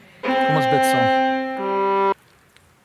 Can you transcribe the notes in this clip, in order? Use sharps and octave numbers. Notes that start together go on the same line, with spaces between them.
C4
G3